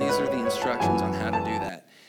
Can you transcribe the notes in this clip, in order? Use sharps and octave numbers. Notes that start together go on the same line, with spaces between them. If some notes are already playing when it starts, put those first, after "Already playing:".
Already playing: A2 G#3 B3 C#5
B4
C#5
C#5
A5
F#2 E3 B3 G#5
A5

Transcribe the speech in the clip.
these are the instructions on how to do that.